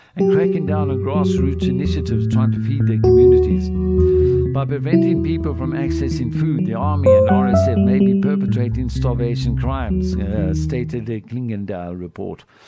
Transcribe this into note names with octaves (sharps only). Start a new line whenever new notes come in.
F#3 G4
F#3
G2
G2
F#3
E2
F#3
E2
A2
A2
A2
A2
D#2 F#4
D#2
F#3
D#2
E2
C3
C3
C3
F#3 E4
E2
E2
D#3
D#2
D#3
D#3
F#3
F#2
F#2 C5
G3 F#5
F#2 E5
G3
G3
G3
A2
C2
C3
C3
C2
D#2
F#3
D#2
D#3